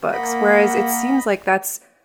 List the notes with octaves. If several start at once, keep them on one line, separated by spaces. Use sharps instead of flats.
A#3 D#5 F#5 B5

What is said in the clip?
books. Whereas it seems like that's